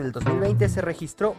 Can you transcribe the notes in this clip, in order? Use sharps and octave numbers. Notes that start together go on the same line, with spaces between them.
A#2
C3
A#2
F2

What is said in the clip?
del 2020 se registró